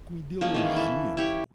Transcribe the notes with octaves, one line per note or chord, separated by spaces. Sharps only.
F3 G#3 A#3 C#4
D#3 E3 G#3
E4 A4
E4 G4 C#5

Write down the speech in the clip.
com ideologia, meu? O